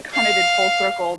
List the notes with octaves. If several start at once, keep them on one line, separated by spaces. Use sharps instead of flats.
F5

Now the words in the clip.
kind of did full circle